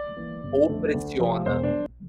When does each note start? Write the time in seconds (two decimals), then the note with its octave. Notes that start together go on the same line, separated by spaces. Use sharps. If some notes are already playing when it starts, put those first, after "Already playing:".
Already playing: D5
0.17 E3 A#3 E4
0.43 G1
0.69 F2 D3 A3
0.94 D2
1.20 C3 F3 C4 F4
1.46 E1 C5
1.63 D4